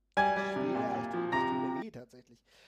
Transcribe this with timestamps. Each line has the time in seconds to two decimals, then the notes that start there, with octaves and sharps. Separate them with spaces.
0.17 G3 G#5 G#6
0.36 G3
0.56 C3
0.75 A#2
0.94 A#2
1.13 F3
1.32 C3 A#5 A#6
1.52 C3